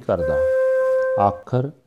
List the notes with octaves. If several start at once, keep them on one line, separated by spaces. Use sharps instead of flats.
C5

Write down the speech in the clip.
ਕਰਦਾ। ਆਖਰ,